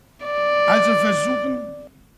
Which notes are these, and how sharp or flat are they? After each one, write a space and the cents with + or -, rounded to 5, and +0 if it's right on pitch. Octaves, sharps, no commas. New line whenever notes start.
D5 +0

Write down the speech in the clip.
Also versuchen,